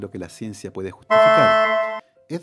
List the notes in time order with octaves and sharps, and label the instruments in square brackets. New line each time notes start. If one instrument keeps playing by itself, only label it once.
[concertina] A3 E5 C6